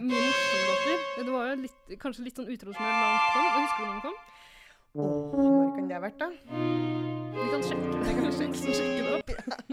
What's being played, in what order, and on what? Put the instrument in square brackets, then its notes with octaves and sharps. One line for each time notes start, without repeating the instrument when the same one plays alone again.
[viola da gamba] C5 C#5
[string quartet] F5 A5 C6 D6
[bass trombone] D3
C#4
[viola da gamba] B2 D#4 F4
G#4 C5
F2 D3 F3
C4 G#4 C#5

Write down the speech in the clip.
mye morsomme låter. Det var litt, kanskje litt sånn utradisjonell da den kom. Husker du når den kom? Åh, når kan det ha vært, da? Vi kan sjekke det. Det kan vi sjekke. nesten sjekke det opp.